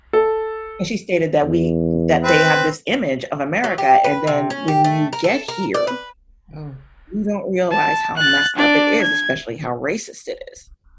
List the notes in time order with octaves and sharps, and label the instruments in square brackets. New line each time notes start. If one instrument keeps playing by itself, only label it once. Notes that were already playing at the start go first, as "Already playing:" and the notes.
[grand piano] A4
[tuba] E2
[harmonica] C4 B4
[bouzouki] F#3
G4
B4
C3
C#4
G4
A3
A#4
A4
A#4
D5
B4
[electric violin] A5
F#6 A6
D4 D5
G#6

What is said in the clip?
and she stated that we that they have this image of America, and then when you get here, oh. you don't realize how messed up it is, especially how racist it is.